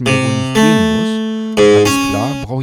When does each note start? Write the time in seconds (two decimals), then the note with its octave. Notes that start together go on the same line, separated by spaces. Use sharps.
0.06 C3
0.55 A3
1.57 G#2
1.86 C#4